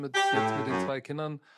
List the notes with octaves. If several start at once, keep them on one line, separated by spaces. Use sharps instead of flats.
G4
A2
F#2